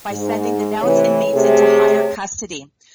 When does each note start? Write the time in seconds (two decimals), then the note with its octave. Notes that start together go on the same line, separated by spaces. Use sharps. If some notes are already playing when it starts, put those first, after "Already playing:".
0.11 G#2
0.82 C3 E3 A3 C#5
1.34 C3 A3 G#4